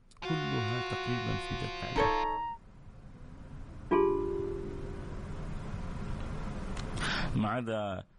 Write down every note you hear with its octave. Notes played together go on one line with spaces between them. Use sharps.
F3 F4 F#4
D#4 A4 C#5 A#5
D4 F4 G4 G#4 A5 C6